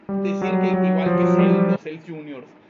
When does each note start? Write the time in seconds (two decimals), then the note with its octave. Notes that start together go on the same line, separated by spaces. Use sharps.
0.09 G3
0.42 F#3
0.74 F#3
1.06 F3
1.23 F#3
1.38 G3